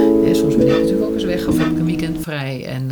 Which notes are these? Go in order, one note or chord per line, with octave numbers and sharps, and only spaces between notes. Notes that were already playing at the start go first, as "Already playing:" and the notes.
Already playing: A3 C#4 E4 G#4
A3 C#4 E4 B4
E3 B3 D#4